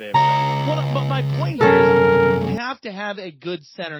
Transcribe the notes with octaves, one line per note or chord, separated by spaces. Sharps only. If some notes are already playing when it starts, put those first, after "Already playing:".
C#2 C#5 A#5
C2 F#2 C#4 A4 A#4